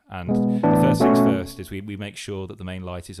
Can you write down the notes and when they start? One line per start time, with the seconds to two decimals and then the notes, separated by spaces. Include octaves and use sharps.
0.27 B2 G#3 B3
0.63 A2 E3 B3 D4
1.00 B2 A3 C#4 F#4